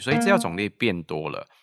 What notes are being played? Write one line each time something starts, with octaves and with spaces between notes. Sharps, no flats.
A#3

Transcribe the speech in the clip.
所以资料种类变多了。